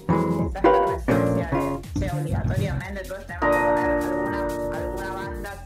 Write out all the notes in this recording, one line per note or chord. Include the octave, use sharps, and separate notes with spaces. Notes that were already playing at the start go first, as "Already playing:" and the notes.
F2 E3 F#3 G#3
F4 G4 A#4 B4 C#5 F5
A#2 F3 A3 A#3 C#4 D4
C#3 F4
G1 C2 F#2 D4
D3
G1 C#2 F#2 A#2
A#1 G2 A#2 D#3
G2 B2 D#3 G3
F1 C2
A#2 D3 D#5 A#5